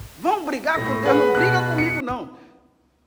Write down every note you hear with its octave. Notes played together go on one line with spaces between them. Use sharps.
A2 A3 A#6
G#4 B4 F#5
B2 F#6
C#7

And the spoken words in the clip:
Vão brigar com Deus, não briga comigo, não.